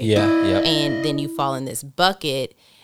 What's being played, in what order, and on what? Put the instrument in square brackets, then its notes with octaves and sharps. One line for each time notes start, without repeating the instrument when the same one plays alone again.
[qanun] E4 [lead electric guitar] D5 D#5